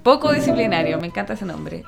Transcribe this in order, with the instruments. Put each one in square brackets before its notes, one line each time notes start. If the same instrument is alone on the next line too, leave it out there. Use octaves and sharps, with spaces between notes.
[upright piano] D2 C3 F3 C4 D4 D5
D5
E4 E5
D5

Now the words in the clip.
Poco disciplinario, me encanta ese nombre.